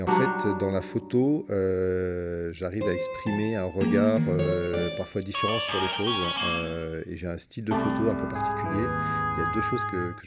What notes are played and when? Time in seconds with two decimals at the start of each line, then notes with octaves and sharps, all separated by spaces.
0.07 F#3 G3 D4 D#4
2.81 C5
3.27 A5
3.81 A#3
4.16 D#3
4.39 C#5
4.73 D5
5.35 C#5
5.49 D5
5.68 F#2
5.80 A#4
5.93 G5
6.07 C#4
6.24 C#4
6.37 A#3
7.71 C2 A3 G4 D5
8.35 G#2 G#4
8.65 D#2 E3 G#4